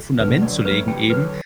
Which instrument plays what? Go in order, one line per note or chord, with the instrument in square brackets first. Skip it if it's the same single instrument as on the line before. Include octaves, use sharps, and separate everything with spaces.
[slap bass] B2 D3 [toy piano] B4
[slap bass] D3 F#3 [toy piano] D5
[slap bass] F#3 A3 [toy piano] B4
[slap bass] E3 G3 [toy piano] G5
[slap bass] D3 F#3 [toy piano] B4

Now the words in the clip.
Fundament zu legen eben.